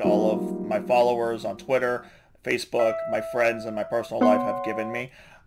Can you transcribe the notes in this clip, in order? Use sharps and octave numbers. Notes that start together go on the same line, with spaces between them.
F#3 G3 A#3 D#4 F4
E5
B3 C#5 F#5 C6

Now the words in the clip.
all of my followers on Twitter, Facebook, my friends, and my personal life have given me.